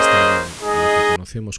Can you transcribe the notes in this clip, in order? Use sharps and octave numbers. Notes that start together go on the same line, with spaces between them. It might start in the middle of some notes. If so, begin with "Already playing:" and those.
Already playing: A#3 C#4 G#4 C5 D#5
G#3 D#4 G#4 D#5